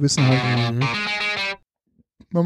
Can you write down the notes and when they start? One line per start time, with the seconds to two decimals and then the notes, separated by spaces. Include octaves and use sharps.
0.18 G#2
0.31 B2
0.44 G#2
0.57 A#2
0.82 A#2
0.94 G#3
1.07 G#3
1.20 G#3
1.37 G3